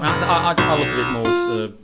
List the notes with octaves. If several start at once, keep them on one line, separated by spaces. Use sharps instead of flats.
F1
B1
F4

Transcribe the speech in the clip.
I, mean, I, I, I look at it more as,